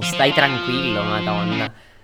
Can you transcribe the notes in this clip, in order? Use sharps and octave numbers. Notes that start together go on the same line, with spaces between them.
F3
F3
F#3
F3
C#3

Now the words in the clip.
Stai tranquillo, madonna.